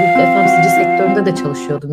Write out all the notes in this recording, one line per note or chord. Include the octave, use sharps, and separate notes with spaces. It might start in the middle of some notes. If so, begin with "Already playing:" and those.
Already playing: F3 F5
C4
F#4
F3
C4
C4